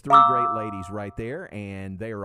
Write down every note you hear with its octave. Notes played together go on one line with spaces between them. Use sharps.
F5 A#5 D6 E6